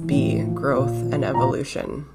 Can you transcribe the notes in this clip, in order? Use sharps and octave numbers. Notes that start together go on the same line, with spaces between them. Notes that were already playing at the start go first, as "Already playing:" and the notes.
Already playing: E3
A2
F3
A#2
F3
A#2 A#5